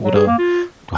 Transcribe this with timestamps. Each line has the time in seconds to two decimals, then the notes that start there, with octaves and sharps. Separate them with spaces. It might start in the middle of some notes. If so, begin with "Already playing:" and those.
0.04 F#3
0.15 G#4
0.27 A#3
0.38 F4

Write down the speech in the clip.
oder du